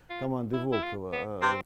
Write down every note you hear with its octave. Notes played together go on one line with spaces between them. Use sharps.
F4
E4
E4
F4
B3
C3 C4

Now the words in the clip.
команды Волкова, а,